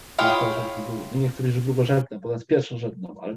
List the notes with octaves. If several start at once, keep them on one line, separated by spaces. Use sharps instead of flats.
E4 F4 G#4 C#5 G5